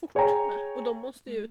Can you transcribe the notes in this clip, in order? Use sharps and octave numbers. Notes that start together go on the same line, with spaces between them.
G#4 C#5 G5 G#5 A#5